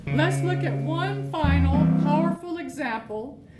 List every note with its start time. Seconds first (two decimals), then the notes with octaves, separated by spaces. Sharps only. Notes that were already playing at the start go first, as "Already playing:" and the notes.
0.07 C#3
1.43 E2
1.72 E3 G3 A#3 C4